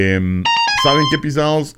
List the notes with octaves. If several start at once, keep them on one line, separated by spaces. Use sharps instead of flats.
A#5
A#5
G#5
C6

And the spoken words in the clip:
¿Saben qué pisados?